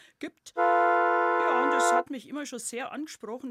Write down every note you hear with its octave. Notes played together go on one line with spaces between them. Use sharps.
F4 A4 B4 F5